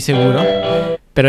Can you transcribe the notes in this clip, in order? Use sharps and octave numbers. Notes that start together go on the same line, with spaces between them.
B2 G3 G5
G2 E5
E3 G3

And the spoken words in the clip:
seguro, pero